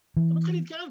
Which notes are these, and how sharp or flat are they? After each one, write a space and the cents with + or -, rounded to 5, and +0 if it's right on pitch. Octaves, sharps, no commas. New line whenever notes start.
E3 +0